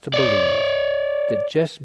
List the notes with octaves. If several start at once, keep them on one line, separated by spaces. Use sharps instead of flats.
C#5 D5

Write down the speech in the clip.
to believe that just